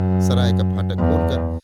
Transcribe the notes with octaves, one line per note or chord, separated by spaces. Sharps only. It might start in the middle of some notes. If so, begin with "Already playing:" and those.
Already playing: F#2
E2